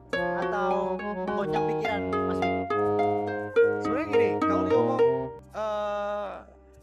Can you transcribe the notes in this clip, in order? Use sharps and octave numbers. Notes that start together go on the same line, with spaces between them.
F3 C#5
F#4
F#3
G#5
G#3 C#5
F#3
G#3 F#4
D#3
G#5
F#2 F5
G#4
F5
G#2 G#4
F5
C5
G#2 A#4
D#4
G#2
A#4
F#2 D#4
A#2 A#4
C3 A#4